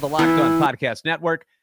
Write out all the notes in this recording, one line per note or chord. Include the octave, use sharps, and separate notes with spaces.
E3 B3 E4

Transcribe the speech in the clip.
the Locked On Podcast Network